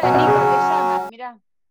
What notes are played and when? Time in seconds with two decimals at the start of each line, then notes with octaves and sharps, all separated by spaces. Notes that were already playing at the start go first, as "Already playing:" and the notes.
0.02 B2 F#3 C#4 F#4
0.14 B2
0.27 C#3
0.38 C#3